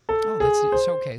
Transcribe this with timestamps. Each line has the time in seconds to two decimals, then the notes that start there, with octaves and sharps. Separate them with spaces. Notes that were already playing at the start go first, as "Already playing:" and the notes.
0.09 A4
0.40 G#4
0.72 C5